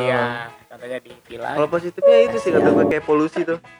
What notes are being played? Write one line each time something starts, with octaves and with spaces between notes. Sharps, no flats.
C#5
G2 A#2 C#3 F#3 A3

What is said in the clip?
Iya, contohnya di villa. Kalau positifnya itu sih Kasih kata ya. gue kayak polusi tuh.